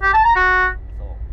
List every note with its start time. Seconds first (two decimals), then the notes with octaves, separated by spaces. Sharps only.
0.02 G4
0.13 A5
0.25 A#5
0.36 F#4